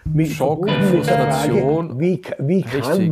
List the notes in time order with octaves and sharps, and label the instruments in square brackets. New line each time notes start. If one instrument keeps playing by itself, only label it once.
[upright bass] D#3
[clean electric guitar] D2 D4 B4
[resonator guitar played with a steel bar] A#3